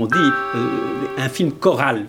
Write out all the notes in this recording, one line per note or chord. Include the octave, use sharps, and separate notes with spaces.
G4 C#5 E6 G6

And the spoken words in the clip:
on dit, euh, un film choral,